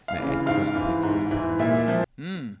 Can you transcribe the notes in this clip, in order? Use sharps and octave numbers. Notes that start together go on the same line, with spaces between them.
F5
C#3 E3
G#2 F5
E3
G#2
E3
A#2 E5
F3